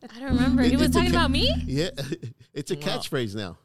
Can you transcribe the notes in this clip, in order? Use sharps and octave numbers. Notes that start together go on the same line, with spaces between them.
D#1 G2 B3 C4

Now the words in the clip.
I don't remember. It- he was talking ca- about me? Yeah, it's a catchphrase now.